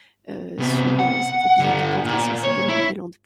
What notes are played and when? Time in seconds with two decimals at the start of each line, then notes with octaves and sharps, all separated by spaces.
0.58 C3 B3
0.99 F#5
1.59 D3 G4
2.05 A#2
2.44 C#5
2.69 E4